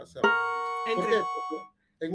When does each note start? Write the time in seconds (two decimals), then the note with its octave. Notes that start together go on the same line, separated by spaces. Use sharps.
0.24 A#4 F#5 C#6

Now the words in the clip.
hacerlo. Porque en